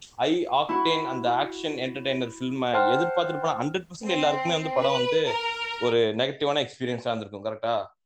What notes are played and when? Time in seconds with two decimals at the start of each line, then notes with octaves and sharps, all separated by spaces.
0.69 E4 F#4
2.73 C5 F#5 G5 A5 C6 F6
4.05 C4
4.79 B4
5.27 A#4